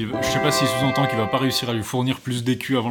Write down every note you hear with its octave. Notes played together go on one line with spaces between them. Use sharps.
E4 G4 C5